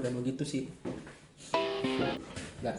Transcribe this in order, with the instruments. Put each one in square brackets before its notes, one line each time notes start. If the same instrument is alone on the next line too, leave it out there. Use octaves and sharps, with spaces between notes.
[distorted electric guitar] B2 E3 [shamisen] E4 [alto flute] G4
[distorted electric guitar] C3 D#3 [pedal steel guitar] C4
[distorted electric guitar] C2 [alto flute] C5 [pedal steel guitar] F5 G#5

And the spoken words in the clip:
dan begitu sih. Nggak